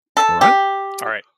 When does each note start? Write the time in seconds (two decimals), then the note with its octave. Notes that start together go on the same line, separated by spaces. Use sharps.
0.17 A4
0.41 G4